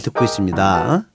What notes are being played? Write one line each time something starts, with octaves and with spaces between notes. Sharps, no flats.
G#4 A#4 D#5 G5 D6
E2
F#4 B4 A5